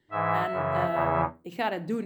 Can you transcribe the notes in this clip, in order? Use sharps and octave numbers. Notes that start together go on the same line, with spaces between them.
G#2 E3 E5
F#2 C#3 E3
E2 C#3 E3